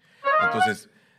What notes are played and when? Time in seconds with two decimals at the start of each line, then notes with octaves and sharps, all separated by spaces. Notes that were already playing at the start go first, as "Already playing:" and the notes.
0.24 C#5
0.32 D#5
0.40 D#3 A#3 C#4 F5
0.59 F#5